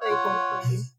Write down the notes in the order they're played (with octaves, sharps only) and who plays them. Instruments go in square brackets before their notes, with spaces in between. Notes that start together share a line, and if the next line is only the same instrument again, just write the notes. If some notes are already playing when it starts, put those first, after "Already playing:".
[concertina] C#5
F#5
F4